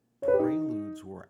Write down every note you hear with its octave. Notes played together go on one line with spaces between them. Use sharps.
C#5
B4
G4
D#4